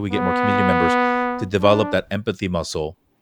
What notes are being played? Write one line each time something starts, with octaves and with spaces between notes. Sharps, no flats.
B3
D4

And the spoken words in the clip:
we get more community members to develop that empathy muscle